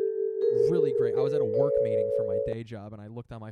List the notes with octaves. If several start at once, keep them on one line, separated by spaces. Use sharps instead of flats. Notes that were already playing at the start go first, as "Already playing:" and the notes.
Already playing: G4 A4
G#4 A#4
A4 B4
B4 C#5